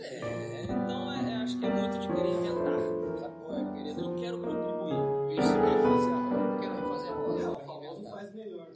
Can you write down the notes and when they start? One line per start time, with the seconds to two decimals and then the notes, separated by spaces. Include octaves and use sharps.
0.22 A#2 D5
0.69 G3 B3
1.16 B2
1.63 G3 A#3
2.09 F3 C#5
2.46 B4
2.56 A3 D4 C5
3.02 E3 A#4
3.50 G3 B3 D4
3.97 F3
4.44 A#3 D#4
4.90 C#3 G#4
5.37 E3 G3 B3 D4 A#4
5.46 A4
5.55 G#4
5.63 A4
5.84 B2 B4
6.31 G3 A#3 D4 B4
6.78 D3 B4
7.09 A4
7.24 F3 A#3 D4